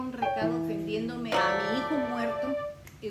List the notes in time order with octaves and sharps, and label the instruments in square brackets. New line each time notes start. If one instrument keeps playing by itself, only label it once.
[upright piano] C#5 G5
E3
[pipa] F3 F#3 A3 [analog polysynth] D5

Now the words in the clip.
un recado ofendiéndome a mi hijo muerto y